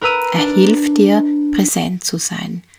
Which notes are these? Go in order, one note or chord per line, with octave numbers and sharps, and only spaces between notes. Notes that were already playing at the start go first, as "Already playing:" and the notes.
A#4 B4 A#5 E6 D#7
D4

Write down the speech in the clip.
Er hilft dir, präsent zu sein.